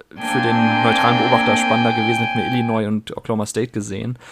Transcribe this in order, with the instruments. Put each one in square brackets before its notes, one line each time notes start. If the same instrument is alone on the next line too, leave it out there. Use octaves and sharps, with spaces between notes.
[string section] A#3 C4 D4 [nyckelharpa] G5 G#5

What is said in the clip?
für den neutralen Beobachter spannender gewesen, hätten wir Illinois und Oklahoma State gesehen.